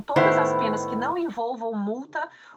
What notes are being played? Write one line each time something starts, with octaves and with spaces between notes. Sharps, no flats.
A2 D#3 B3 E4 C5